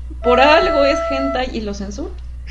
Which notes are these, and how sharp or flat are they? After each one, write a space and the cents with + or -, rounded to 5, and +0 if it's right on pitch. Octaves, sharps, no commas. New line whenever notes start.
E5 +15